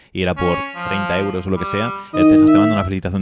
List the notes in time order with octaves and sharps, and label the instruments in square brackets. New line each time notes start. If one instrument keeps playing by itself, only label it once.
[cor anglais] C#4
F3
G3
[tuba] D#3 [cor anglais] D#5
[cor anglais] E5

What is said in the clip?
y era por 30 euros o lo que sea, el Cejas te manda una felicitación